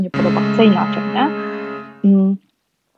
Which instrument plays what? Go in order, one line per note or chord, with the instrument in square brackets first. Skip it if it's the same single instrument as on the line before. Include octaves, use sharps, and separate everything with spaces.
[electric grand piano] C#3 G#3 A3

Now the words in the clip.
nie podoba, chcę inaczej, nie? Mm.